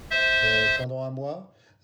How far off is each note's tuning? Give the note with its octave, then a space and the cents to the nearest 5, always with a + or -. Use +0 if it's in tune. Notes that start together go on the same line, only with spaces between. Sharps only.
C5 +0 E5 -20